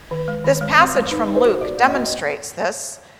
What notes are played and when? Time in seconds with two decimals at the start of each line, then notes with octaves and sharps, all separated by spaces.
0.11 D#3 B4
0.28 G#3
0.44 D#3
0.61 G#3
0.78 C4
0.95 G#3
1.11 D#4 B4
1.28 D#4
1.36 C5
1.45 F#4
1.61 F#4 D5
1.78 A#3
1.87 D#5
1.94 F#4
2.05 D#5